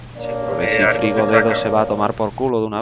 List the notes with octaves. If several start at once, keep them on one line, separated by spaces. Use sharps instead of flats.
A#3 D4 C#5 D5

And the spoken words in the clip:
Seguro A ver que si Frigo Dedo se va a tomar por culo de una